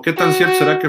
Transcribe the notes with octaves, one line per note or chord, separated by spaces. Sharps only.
F#4
F#4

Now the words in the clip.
¿qué tan cierto será que